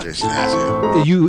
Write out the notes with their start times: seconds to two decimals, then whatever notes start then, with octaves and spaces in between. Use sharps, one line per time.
0.21 A2 A5
0.37 C4 B5
0.53 E3 C#6
0.67 A2 C#6
0.83 G#3 A#5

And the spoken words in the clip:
Jason has yeah. you